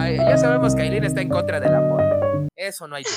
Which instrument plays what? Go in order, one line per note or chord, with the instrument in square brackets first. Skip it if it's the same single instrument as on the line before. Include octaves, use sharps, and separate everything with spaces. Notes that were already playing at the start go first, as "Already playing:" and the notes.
Already playing: [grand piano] C2
E5
C3 D#3 D#5
C2
C3 D#3
G2 D5
D3 F#3 B3 D4 D#5
G2 D#5
D5
C#5
D3